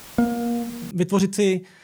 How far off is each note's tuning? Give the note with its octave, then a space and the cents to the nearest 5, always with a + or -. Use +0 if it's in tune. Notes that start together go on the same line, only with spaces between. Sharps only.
A#3 +25